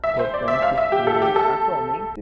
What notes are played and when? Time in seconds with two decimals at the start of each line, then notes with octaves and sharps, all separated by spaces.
0.04 E5
0.19 C5
0.34 D5
0.48 E5
0.62 F5
0.78 E5
0.92 G4
1.07 A4
1.22 G4
1.36 A4